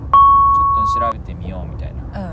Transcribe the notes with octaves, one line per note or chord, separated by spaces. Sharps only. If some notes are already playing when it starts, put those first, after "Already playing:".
C#6